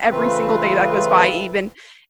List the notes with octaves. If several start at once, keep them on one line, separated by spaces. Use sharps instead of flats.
C#3 E3 A3 C4 F4 B4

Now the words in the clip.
every single day that goes by. Even